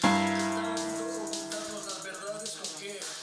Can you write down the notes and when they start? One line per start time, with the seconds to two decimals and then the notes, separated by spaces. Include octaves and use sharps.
0.04 G2 E4 A#4 F5